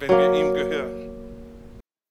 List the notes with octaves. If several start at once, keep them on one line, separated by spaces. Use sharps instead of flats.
F#3 A#3